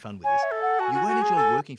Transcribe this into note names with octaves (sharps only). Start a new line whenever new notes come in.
C#5 G#5
E5
A4
F#5
F#4 A5
G#5
F#4
F#4
G#4
A4